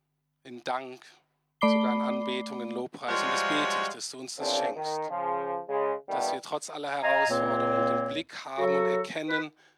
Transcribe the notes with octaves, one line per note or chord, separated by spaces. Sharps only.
A3 D5 B5 D6 C7 G7
F3 G3 G#3 F4 F#4 C#5
E2 A#2 C#3 F3 C4 D4
D#3
C#3 F3
C#3 G#3
A#2 D#3 G3 A3 B3
D#5 F5 G#5 A#5
C#2 A#2 A#3 C4 C#5
C#3 F#3 F#4 A4
B4